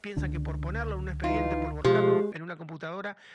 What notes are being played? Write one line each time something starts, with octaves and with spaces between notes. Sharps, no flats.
C#2 D3 D4
E3 D#4 F4
B2 F3 G#3 G4